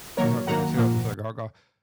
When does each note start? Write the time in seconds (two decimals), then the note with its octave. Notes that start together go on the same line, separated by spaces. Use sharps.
0.17 D#3 F#3 A#3 A#4 C#5
0.47 D#3 F#3 A#3 F#5 A#5
0.77 A#2 F3 A#3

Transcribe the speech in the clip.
vihakõneseadusega, aga